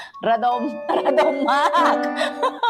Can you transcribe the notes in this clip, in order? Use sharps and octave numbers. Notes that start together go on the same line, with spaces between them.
C#6
D5 D#5 A5
F#4 C5
C7
B3 C4 D4 D#5 G5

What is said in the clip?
ระดมระดมมาก